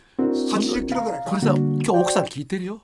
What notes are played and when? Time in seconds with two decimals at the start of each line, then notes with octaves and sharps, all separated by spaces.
0.19 C4 D4 E4 F#4 A#4
0.92 F5 A#5
1.42 D3 G3 A#3 D4 F#4
1.94 F#4 C5 D5 G5